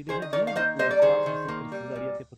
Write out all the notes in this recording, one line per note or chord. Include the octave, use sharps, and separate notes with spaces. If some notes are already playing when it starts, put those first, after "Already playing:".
D#3 G#4 C5
D#5
D#3 A#4 D5
F5
A#3 C5 D#5
G3 C5 D#5
D5
D#3 G#4 C5
D#3
A#3
G3
A#2